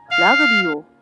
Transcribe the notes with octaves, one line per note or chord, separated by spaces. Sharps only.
F5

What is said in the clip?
ラグビーを